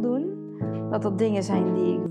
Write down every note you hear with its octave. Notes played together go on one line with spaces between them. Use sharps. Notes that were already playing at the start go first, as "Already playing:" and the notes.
Already playing: D#3 G#3 D#4 G#4
A2 E3 A3
F#3 A3 D#4 A4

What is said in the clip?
doen. Dat er dingen zijn die ik